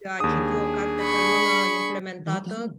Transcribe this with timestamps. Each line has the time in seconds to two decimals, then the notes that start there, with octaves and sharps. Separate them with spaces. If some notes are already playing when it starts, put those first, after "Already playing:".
0.20 D#2 D4 G#4 D#6
1.01 B5 C#6